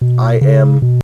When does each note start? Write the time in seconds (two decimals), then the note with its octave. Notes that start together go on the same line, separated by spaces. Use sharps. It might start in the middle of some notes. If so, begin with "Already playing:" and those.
0.01 B2
0.41 C#3
0.82 B2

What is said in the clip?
I am